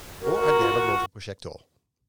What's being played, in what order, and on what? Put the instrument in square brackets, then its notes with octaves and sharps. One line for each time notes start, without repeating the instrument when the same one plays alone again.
[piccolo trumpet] F#4 [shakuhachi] A#4
[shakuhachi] A#4
F4